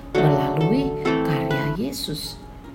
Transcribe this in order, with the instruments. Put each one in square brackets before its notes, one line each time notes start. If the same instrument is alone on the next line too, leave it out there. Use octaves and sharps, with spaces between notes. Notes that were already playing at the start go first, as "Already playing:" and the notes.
[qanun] D3 F#3 A3 F#4
A4
E3 A3 C4 A4
B4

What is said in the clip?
melalui karya Yesus.